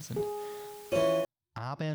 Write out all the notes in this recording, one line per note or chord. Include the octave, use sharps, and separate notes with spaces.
G#4
E3 C#4 F4 C#5